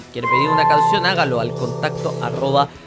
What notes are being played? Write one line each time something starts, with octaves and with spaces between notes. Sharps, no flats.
D2 C3 E3 C6
B5
A5 C6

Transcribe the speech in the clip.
¿Quiere pedir una canción? Hágalo al contacto arroba